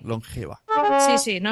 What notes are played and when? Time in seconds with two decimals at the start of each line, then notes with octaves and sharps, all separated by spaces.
0.70 A4
0.76 D4
0.83 G#4
0.89 C#4